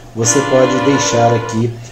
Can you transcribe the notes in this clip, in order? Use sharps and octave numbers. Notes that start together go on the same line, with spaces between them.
C#4 D4 F4 A#4 B4 D5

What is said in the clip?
você pode deixar aqui